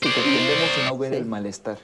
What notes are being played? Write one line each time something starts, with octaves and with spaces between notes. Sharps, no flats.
C5 D5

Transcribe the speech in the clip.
Tendemos a no ver el malestar.